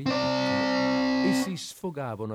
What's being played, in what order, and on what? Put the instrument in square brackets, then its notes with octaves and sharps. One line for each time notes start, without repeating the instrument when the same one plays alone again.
[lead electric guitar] C4 D5